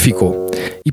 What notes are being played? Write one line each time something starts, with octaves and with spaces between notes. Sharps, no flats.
F#2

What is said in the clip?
ficou. E